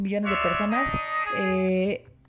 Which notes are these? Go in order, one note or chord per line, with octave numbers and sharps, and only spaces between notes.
F4 F#4 C#5 D5 E5
D4 D#4 D#5 D#6
G#4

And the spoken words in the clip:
millones de personas, eh,